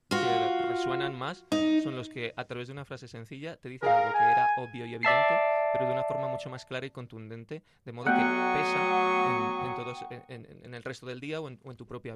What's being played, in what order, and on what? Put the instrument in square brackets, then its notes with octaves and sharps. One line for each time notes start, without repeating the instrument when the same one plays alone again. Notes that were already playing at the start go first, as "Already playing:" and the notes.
[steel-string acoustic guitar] F4 F#4
D#4
[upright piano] G#4 F5 [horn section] A#4
[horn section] G#5
[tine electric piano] D5 E5 A5 C7
[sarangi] F#3 [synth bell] A3 B3 [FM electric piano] F#5 G5 [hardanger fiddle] C#6 D#6